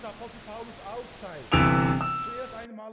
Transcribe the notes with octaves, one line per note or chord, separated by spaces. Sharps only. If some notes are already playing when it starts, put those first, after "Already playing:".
G1 C3 E3 E6 D7 F7
E6